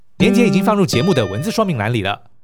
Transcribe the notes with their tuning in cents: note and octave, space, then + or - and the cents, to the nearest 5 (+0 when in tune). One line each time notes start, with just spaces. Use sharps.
G3 +5
D5 +45